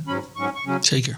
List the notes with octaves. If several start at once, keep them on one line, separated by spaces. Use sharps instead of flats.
G#2 F#3 C#4 B5
G#2 F#3 C#4 C#6
C#6
C#3 F#3 C#4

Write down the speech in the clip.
Zeker.